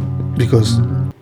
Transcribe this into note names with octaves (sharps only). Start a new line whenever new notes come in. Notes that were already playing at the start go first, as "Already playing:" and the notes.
Already playing: F#2 C3
A#2
B2
C3